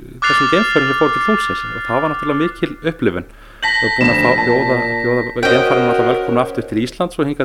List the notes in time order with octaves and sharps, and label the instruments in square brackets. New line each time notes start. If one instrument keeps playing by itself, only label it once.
[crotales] D6 F6 F#6 A6 C7 F7
[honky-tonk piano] A5 F#7 [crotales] G6 A#6 B6
[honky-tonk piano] F1 E7 [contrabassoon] D2
[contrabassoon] A#2 [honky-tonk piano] A5
[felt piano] C#4 C5 [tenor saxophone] F#4 [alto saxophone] A#4 [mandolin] D#5 G5